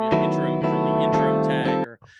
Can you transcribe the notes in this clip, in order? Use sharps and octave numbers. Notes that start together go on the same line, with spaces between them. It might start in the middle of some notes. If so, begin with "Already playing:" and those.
Already playing: A3
D#3 F#3 B3 E4
D#3 F#3 A3 B3 E4
D#3 G3 C4 F4 A4
D#3 G3 C4 F4 A4